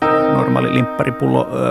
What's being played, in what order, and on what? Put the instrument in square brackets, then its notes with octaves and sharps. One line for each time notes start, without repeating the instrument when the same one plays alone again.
[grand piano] C4 D#4 A#4 G5 E6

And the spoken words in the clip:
normaali limpparipullo